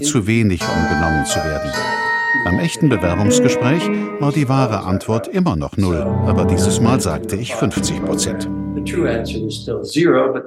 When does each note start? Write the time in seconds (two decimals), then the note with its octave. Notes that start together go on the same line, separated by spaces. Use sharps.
0.61 A3 B4 G5 C#6
1.30 D#5
1.74 A4 B4 A#5
2.91 D#4
3.05 D3
3.25 B3
3.49 D#4
3.81 G#3
5.99 F#2 B2 G3 A3
7.76 D1 G3 D4